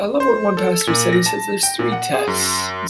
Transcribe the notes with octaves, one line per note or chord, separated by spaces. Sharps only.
C5
A4
A#2
A#6
A5
G5
A#2
F#5
G#4
F#2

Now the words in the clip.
I love what one pastor said. He says there's three tests. And